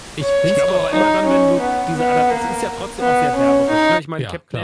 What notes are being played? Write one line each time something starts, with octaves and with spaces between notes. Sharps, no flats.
C#5
D#4
C#4
B3
B3
A#3
B3
C#4
D#4